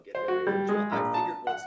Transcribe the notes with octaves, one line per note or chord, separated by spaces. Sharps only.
C5
F#4
G3
G#3
A#1
A5
F#5